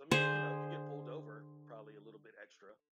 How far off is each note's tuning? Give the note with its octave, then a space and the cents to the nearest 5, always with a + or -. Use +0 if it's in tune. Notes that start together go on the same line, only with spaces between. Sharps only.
D3 +20 G#4 -10 C5 +0